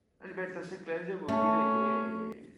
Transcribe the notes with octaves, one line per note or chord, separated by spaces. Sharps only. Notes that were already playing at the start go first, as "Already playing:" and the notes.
A3 C#4